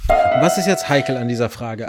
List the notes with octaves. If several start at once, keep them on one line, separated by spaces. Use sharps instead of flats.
D#5 F5
E5 F#5